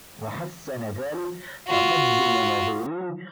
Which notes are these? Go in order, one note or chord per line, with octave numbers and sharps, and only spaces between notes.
F4 F#4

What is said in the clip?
وحسن ذلك تقدم نظيره